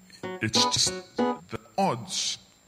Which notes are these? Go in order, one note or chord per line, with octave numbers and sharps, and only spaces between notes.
F#3
B3 D4 G#4
F#3
B3 D4 G#4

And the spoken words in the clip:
it's just the odds